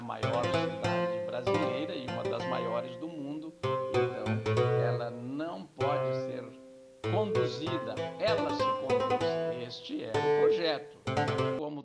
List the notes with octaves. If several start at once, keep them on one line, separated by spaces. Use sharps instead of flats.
C3
E3
F3
E3
F3
G3
F3
G3
F3
G3
F3
C3
B2
A2
A2
B2
C3
A2
B2
C3
E3
E3
D4
D4
C4
B3
C4
B3
E3
D3
C3
D3
C3
C3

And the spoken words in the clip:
maior cidade brasileira e uma das maiores do mundo, então ela não pode ser conduzida, ela se conduz. Este era o projeto. Como